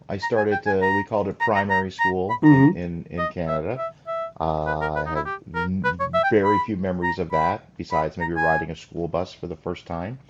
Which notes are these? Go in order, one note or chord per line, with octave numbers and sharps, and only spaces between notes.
A#5
G#5
G5
G#5
A#5
A#5
A#5
A#5
A#5
B5
A#5
D#5
E5
E5
E5
B4
A#4
B4
D#4
E4
G4
A#4
B4
C#5
E5
G5
B5
A#5
B5
B5
A#5
G#5